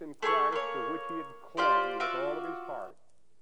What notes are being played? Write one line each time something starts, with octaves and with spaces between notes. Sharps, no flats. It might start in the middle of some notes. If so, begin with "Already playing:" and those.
A3 G#4 G5 C#6
A#3 C#5
F4 G4 C5 D5
F4 F#4 E5 D6